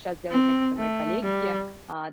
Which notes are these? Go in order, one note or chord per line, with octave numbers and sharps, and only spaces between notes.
C4
A3
G3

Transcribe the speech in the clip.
сейчас делают некоторые мои коллеги, а,